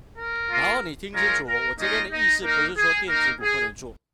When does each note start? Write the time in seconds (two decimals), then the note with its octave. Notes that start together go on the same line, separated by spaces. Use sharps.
0.17 A#4
0.50 A#3 F4
1.14 G#3 C#4 F4 A#4
1.48 A#4
1.79 A#3 C#4 D#4 F4 D#5
2.12 D#4 D#5
2.44 A#3 D#4 A#4
2.77 G#4
3.08 A#3 D#4 A#4
3.42 G#4